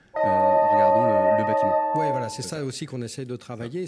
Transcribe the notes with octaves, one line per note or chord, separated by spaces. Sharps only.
D#4 C#5 D#5 A5